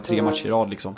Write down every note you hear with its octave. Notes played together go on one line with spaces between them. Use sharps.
F3
D#3